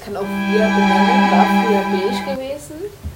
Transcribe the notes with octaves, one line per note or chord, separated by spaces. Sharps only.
G3 E4 G5 G#5